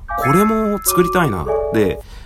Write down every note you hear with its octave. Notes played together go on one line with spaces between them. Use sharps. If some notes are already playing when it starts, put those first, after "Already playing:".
F5 G#5 D6 G6
E6 G#6 A6 C7 C#7 D#7
F#4 C#5 D6 D#7
G#4 A4 C#5 D5 E5 G#5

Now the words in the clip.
これも作りたいな。で、